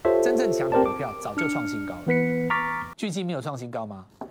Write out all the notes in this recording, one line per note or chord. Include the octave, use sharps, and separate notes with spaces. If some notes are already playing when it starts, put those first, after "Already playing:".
F4 G4 A4 C5 C#5 E5
C4 G4 A#4 C5 D5 A5
D6
D4 F6 C#7
E3 B3 B4 B6 C#7
A#5 C#6 D6 F6 A6 B6